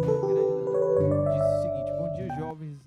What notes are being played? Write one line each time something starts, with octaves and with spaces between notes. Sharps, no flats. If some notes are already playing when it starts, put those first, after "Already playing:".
Already playing: E2 C#3 E3 B4
A4
G4
A4
B4
C#5
B4
G1 G2 D3 C#5
D5
E5
E5
E2 B2
G5